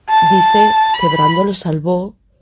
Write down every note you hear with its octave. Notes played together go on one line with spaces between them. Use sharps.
A5
B5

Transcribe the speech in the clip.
dice que Brando le salvó